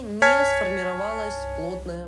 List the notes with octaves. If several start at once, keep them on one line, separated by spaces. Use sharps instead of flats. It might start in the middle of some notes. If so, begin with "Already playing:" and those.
C#5 G#5 A5 F6 G#6 B6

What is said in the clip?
не сформировалось плотное